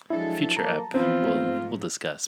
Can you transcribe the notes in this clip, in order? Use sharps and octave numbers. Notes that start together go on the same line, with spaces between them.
F3 F#3 G#3 D4 E4 A4
A#3 A5 A#5
E3 F3 B3 C4 F4
G#2 A3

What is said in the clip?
Future app we'll we'll discuss